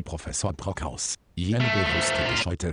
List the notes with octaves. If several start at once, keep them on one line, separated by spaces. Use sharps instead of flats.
A3
F3 A3
A#2 F4